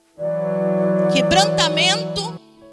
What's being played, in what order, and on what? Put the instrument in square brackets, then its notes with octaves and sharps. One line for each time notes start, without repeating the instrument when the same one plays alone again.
[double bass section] E3 F#3 [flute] D5